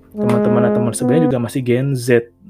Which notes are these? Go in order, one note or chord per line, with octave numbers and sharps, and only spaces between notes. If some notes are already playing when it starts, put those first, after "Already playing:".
G#3
B3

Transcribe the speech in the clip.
teman-teman teman sebenarnya juga masih Gen Z